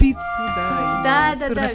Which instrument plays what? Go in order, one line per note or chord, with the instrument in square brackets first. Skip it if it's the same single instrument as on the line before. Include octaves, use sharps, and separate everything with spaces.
[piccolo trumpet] F5 [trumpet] D6
[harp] C4